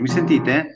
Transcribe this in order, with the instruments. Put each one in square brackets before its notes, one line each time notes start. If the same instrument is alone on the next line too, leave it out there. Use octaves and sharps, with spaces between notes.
[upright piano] E1 E2 C3 F3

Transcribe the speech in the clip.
Mi sentite?